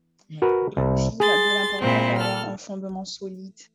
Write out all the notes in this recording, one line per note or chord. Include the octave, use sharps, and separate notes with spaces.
F#4 A#4 B4
C2
G#4 C6 A6
A#2 C4 E4
A4 F6